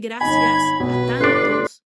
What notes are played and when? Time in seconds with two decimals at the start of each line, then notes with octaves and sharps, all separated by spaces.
0.21 G1 D#4 G#5 B5 G#6
0.80 B1 F#4 B4
1.21 G1 D4 C6 D6 F#6